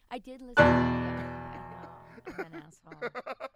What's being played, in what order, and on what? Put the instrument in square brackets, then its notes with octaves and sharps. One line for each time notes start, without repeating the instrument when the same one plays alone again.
[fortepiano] E2 B2 D5 A5 F#6